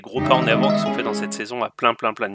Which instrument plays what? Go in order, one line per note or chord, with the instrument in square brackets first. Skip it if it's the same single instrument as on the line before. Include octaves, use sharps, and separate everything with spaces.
[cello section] E2 C#3 G#3 D#4 G4
[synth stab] E5
D#5
E5
[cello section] D#3 G#3 B3 [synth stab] D#5
[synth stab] D#5
E5
D#5
[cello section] G#3 C#4 E4 [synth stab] G#4